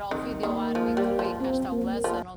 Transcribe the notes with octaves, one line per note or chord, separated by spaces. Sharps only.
D#3 C4
D#3 A#3
F3
G3
F3
C4
A#3
F3